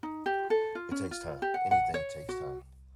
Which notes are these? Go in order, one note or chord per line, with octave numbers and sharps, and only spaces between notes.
D#4
G4
A4
F4
C#4
F4
G4
F#5
F#5
C#5
F#4